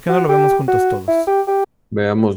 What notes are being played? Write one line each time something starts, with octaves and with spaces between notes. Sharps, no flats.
F#4
G4
F#4
E4
G4
G4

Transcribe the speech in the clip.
qué no lo vemos juntos todos? Veamos